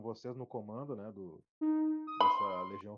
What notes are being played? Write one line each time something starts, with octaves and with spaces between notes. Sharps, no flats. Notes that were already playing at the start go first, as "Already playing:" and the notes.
D#4
D#6
B5 C6